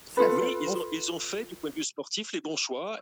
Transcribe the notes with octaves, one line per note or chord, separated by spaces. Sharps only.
F4 A4 B4